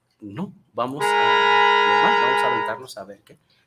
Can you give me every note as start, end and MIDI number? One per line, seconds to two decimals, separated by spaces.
1.00 2.78 56
1.00 2.78 70
1.00 2.78 80
1.00 2.78 82
1.00 2.78 83